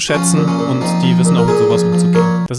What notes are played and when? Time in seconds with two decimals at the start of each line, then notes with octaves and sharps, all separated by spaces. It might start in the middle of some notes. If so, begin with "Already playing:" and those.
0.09 F#4
0.14 F3 C#4 F4
0.37 A#2
0.48 C#4 F4
0.59 A#2
0.81 F3 C4 D#4
1.03 F3
1.25 A#2
1.38 A#4
1.48 A#2 F4 G#4
1.70 F3
1.93 F3
2.15 A#2 A#4 C#5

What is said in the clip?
schätzen und die wissen auch mit sowas umzugehen. Das